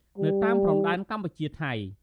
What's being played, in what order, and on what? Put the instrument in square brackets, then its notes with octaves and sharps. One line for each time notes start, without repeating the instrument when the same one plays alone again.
[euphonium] G3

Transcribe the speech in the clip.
នៅតាមព្រំដែនកម្ពុជាថៃ